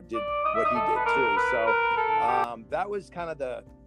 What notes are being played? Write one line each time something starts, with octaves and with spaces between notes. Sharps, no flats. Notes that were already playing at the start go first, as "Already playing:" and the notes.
D5
D#5
E5
D#5
A4
B4
A#4
B4
A#4
A4
G4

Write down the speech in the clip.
did what he did too so um, that was kind of the